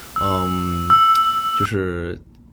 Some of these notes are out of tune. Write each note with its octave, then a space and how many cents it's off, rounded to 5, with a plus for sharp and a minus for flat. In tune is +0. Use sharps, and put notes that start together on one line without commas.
E6 -10
E6 +5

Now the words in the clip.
嗯，就是。